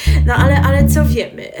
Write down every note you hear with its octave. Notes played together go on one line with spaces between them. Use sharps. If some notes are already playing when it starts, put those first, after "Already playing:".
D2
F2 B2 D3
D#2 D3 A3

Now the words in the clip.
No ale, ale co wiemy?